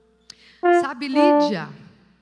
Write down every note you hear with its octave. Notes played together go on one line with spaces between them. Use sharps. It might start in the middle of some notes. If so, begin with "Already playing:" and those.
F4
D4